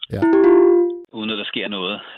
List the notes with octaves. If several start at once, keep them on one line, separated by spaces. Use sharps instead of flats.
E4
G4
F4